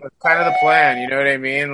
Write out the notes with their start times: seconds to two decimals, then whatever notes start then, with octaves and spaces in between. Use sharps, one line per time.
0.24 G5
0.29 E5
0.34 D5
0.39 F#5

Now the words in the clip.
that's kind of the plan. You know what I mean?